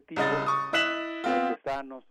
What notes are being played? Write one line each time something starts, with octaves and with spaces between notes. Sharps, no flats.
C2 C#3 D#5 A6
C#6 D#6
E4 D#5 F#6 B6 E7 F#7
B3 C4 F4